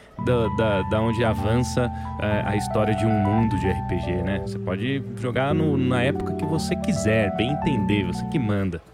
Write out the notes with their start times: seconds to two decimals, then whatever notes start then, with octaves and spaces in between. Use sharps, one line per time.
0.19 E2 C3 F#3 B5
0.33 A5
0.45 B5
0.59 A5
0.73 A5
0.98 B5
1.25 E2 B2 A3 A5
1.38 G5
1.52 A5
1.79 G5
2.05 B5
2.31 C2 B2 G3 A5
2.45 G5
2.58 F#5
2.71 E5
2.84 F#5
2.98 E5
3.10 F#5
3.25 B5
3.33 G5
3.37 C2 B2 G3 A5
3.51 A5
3.65 G5
3.90 E5
4.03 D5
4.18 B4
4.31 G4
4.43 A2 G3
5.49 F#2 F#3 A3 F#4
5.64 E4
5.77 D4
6.02 G4
6.16 F#5
6.29 E5
6.42 A5
6.56 E2 D3 F#3 A3 G5
6.69 E5
6.82 D5
6.96 E5
7.08 E5
7.22 F#5
7.36 F#5
7.49 G5
7.62 C2 B2 F#3 A3 A5
8.15 F#5